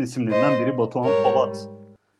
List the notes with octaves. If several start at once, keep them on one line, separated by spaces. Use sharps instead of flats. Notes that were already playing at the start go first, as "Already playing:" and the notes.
C5 D#5
G#2 G3 A#4 C#5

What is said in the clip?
isimlerinden biri Batuhan Polat.